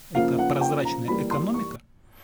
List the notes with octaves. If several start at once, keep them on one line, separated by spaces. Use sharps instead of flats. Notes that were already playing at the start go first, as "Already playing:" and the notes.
C#3 F3 A#3 F5
F#5
G5
A#5
E3 G3 A#3 B5
C6
C#6